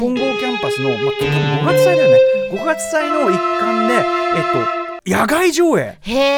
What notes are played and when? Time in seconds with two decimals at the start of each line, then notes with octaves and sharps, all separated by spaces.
0.17 G#4
1.21 D3
1.69 C5
2.56 E5
3.00 F4 E5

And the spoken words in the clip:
本郷キャンパスの、まあと多分5月祭だよね。5月祭の一環でえっと 野外上映。